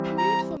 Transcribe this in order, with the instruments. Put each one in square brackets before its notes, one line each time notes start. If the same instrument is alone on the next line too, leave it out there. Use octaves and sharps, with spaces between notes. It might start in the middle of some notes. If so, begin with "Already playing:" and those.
Already playing: [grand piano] E3 G3 C4
[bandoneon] A#5